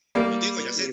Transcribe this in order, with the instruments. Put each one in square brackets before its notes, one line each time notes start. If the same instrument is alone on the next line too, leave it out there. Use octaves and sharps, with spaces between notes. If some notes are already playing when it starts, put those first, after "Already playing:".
[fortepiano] G3 A#3